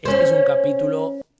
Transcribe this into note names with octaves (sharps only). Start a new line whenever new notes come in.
C#4 C5